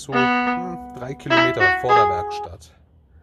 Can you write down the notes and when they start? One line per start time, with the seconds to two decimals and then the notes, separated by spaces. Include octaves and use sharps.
0.14 B3
1.30 E4
1.60 F#4
1.89 G#4